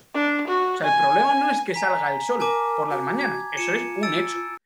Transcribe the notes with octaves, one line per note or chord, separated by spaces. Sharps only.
D4
F#4
G#5
G#5 A#5 B6
A#4 G#5 A5 D6
F#4
G#6
F4 C#7 D#7 E7
E6 A6 D7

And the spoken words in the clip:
O sea, el problema no es que salga el sol por las mañanas, eso es un hecho.